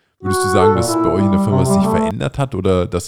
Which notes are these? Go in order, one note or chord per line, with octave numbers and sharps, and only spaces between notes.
F#4
A4
A#2
E4
G3
C3
G3
A3